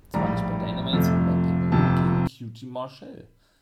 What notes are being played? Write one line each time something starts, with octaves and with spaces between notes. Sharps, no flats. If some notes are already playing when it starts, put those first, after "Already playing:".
A#1 A2 G3 A#5
F2 C3 F3 A3
F1 F2 C3 F3 A5